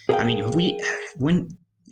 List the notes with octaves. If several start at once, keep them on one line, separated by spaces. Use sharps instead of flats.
G#4 A#4 B4 E5 F5 G5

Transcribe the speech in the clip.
I mean, if we when